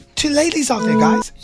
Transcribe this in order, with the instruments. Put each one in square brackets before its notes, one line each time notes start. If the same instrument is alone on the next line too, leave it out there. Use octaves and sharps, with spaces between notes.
[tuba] A3 [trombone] B4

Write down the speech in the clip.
to ladies out there, guys.